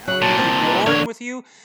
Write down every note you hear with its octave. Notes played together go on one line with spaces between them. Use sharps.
F#3 F#6
C2 A#2 A5
C4
D#4 B4
E2 D3 C#5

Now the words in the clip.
I don't need to keep reordering with you.